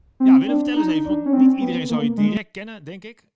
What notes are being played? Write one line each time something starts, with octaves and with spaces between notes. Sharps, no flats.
C4
D4
D#4
D4
C#4
C4
B3
A#3
G#3